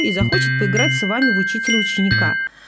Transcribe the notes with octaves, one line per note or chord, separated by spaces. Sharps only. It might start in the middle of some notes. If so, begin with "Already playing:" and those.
Already playing: C7 F#7
A#2
C3 G6
C7 F#7
G6
C7 F#7
A2 G6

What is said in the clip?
и захочет поиграть с вами в учителя ученика.